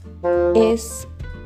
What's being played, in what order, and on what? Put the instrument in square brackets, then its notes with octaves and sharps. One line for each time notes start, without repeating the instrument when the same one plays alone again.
[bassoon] F3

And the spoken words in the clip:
es